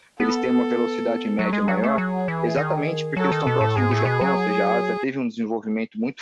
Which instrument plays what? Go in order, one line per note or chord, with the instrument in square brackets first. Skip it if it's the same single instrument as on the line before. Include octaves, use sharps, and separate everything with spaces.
[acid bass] B3 [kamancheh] A4
[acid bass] F#3 [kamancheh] G#4
[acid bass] G#3
F#3
A3
F#3
E3
D#3
[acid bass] F#3 [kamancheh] A4
[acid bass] D#3
B2
A2
[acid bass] G#2 [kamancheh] G#4
[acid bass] A2
B2
F#3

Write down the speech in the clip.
eles têm uma velocidade média maior, exatamente porque eles estão próximos do Japão, ou seja, a Ásia teve um desenvolvimento muito